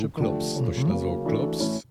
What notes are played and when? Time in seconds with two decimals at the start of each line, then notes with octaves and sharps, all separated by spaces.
0.20 D3 F3 A3 D4 G4
0.56 C#3 F3 A3
0.90 C#3 F#3 A#3
1.25 E3 A3 D4 F#4 A4
1.60 A2 E3 A3 C#4 E4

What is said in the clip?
był Klops. To mhm. się nazywał Klops.